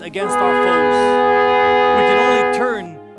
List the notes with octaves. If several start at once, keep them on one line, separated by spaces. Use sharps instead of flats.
B3 G#4